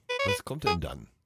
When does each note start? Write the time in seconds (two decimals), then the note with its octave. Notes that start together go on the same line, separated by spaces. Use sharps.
0.09 B4
0.19 C#5
0.28 B4
0.66 G#4